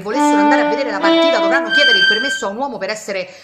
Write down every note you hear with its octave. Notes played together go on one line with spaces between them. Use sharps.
D4
E4
G6